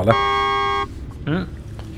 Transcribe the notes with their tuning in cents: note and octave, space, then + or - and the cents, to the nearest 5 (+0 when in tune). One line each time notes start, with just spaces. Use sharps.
G4 +35 A#5 +20 C#6 -15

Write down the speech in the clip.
eller? Mm.